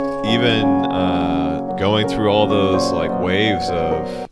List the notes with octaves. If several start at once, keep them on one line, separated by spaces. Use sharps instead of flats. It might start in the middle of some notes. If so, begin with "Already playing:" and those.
Already playing: C#3 C#5
F#3 A#3
C#5
C#3
F#3 A#3
C#3
F#3 A#3
C#3 A#4
F#3 A#3
C#5
A#2 C5
D#5
F#3 B3 D5
A#2 C#5
C5
F#3 B3
A#4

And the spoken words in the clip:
even uh, going through all those like waves of